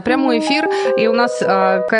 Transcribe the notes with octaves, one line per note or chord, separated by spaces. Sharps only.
D#4
D#5
G#5
G4
C5
B4
D#5
B4
D#5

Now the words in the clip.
Прямой эфир. И у нас э,